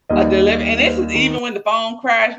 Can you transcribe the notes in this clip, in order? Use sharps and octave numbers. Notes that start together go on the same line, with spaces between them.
D#2 D#3 G3 D#5
D#3